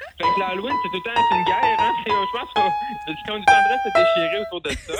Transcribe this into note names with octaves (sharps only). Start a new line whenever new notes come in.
B5
B5
A#5
A5
A#5
A5
A#5
B5
G#5
G5
E5